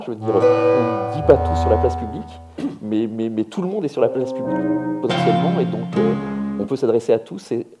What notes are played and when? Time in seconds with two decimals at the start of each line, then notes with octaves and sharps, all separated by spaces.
0.19 A2
0.40 B4 D5 F#5
1.21 E2
3.99 C3 C5
4.43 E2 F#3 D#4
5.09 C#3 F3 F5 G5
5.93 C#2 G#3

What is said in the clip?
Je veux dire, on ne dit pas tout sur la place publique, mais, tout le monde est sur la place publique potentiellement, et donc euh, on peut s'adresser à tous,